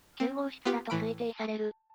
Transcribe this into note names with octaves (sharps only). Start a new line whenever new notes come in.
C4
B3 F4 G4 B4
A2 E3 B5 D7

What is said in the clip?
9号室だと推定される。